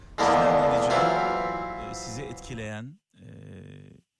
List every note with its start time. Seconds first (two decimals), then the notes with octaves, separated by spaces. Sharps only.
0.18 E2 D3 G#3 A#3 B3 D4
0.90 E3 F#3 C4 E4 F4